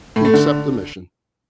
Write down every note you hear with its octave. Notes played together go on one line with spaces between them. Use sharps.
A2
A3
D3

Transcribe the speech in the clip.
to accept the mission.